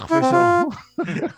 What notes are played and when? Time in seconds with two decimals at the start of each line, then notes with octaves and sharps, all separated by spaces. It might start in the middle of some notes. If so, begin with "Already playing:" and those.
0.11 E4
0.21 C4
0.32 F4